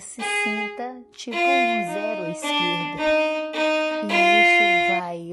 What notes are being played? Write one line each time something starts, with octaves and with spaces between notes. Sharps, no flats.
G#4
F4
D#4
D4
D#4
D#4
F4